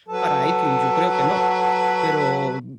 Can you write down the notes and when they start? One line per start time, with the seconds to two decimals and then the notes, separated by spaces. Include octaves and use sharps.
0.08 F#3 A4 B4